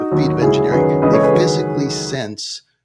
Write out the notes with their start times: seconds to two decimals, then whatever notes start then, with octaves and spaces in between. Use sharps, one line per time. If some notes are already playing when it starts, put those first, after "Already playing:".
Already playing: D#4 F#4
0.11 D#2 D#3 F#3
0.41 C#2 C#3 F#3 E4 G#4
0.71 F#2 D#3 F#3 G#4 B4
1.02 C#2 C#3 E3 B4 D#5
1.13 A4 C#5
1.23 G#4 B4
1.32 D#3 F#3